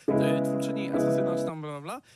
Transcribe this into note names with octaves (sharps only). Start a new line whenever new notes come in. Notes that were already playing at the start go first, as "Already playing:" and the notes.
C#3 G#3 B3 E4
C#3 G#3 B3 E4